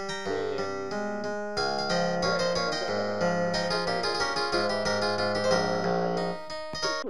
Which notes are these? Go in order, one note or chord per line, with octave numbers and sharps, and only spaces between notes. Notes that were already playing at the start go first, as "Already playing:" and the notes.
Already playing: G3
G5 A#5
G2
G3
G#3
G#3
C#2 F5 G#5
F5
F3 D#5 G5
A#2 C#5 F5
C5 D#5
A#2 C#5 F5
D#5 G5
G#2
F3
D#4 D#5 G5
F4 G#4
A#2 G4
F4 G#4
G#4
C#4 G4 A#4
F4 G#4
G#2 F4 G#4
G4
G#2 G4 A#4
F4 G#4
G#2 F4
G4
C5
A#1 G4 A#4
A#1
D#4
D#4
D#5
D#4 A#4 C#5